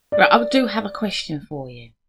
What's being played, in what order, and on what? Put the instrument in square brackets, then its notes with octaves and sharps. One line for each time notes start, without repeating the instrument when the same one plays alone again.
[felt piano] D5